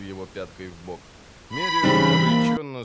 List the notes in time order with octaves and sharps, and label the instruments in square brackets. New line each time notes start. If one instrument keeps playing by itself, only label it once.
[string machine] B5
[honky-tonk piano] G#2 G3 C4 [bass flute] C#3 [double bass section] E3
[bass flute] A#3